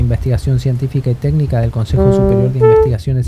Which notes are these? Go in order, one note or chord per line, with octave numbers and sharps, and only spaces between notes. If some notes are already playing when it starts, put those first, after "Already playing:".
G3
A4